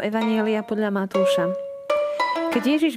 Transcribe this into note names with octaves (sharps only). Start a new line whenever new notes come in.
A#3
C#5
D5
B5
E4
D4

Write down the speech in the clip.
Evanielia podľa Matúša. Keď Ježiš